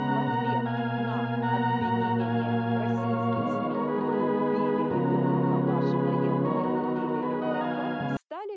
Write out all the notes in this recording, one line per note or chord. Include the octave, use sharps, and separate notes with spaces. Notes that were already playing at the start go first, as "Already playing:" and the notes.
Already playing: C#3 G#3 B3 F#5 A#5
B2 A#3
F5 G#5
F#5 A#5
A#2 F#3 A#3
F5 G#5
C#5 F5
D#3 G#3 B3
A#4 C#5
G#4 B4
F#4 A#4
G#4 B4
C#3 F3 G#3 B3 F#4 A#4
G#4 B4
D#3 F#3 B3 A#4 C#5
F#4 A#4
F#4 A#4
F#4 A#4
F#4 A#4
G#4 B4
D#5 F#5
A#5
F5 G#5
C#3 G#3 B3